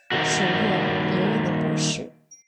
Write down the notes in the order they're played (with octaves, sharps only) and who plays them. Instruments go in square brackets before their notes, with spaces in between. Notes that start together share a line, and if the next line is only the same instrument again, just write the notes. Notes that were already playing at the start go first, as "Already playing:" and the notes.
[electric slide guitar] D#3 G3 A#3 F#4